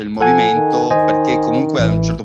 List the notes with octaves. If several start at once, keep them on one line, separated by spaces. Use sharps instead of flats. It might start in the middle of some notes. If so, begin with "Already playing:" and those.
F3 A4 F#5 G#5
D#3
D#3 C5 D#5 G#5
A1 E3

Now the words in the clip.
il movimento, perché comunque a un certo